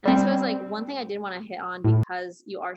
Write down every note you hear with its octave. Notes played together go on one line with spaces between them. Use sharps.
G3 C4
A2